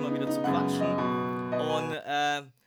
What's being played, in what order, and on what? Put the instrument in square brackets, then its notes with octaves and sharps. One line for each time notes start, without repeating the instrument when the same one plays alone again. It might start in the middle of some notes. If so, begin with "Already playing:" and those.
Already playing: [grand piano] C#3 B3
D#4
D#4
F#2 C#3 G#3 B3 F#5
D#5
B2 F#3 B3
B2 B3 D#5
G#5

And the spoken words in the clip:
mal wieder zu quatschen. Und äh,